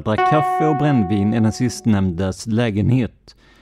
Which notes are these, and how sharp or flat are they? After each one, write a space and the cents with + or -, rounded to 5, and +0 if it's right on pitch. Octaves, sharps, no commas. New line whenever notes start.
F#4 -10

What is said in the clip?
drack kaffe och brännvin i den sistnämndes lägenhet.